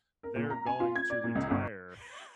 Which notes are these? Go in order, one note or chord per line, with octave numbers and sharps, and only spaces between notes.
A#4
A#2
A#5
G#5
F4
G#6
D5
A#2
C#2
G1